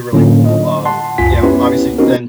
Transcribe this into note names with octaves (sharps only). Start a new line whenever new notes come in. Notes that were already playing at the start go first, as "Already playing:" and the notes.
A2 D3 F#3 A#3 C#4 F4
D#5
F#5 A5 C6
C#2 F#2 F4 G#5 B6
B3 C#4 E4 G4 B4
C4 C#4 D#4 F#4 A#4